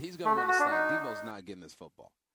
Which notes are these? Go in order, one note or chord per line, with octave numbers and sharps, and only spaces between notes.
A3
F#4
F#4
D4
D#4